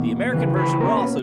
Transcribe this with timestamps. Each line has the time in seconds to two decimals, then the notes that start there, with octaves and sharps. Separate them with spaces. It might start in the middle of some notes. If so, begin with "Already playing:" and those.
Already playing: E2 B2 A#3
0.33 D#2 C#3 E3 B4
0.56 B4
0.80 B2 A#3 C#4 A#4
0.96 B4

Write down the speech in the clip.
the American version would also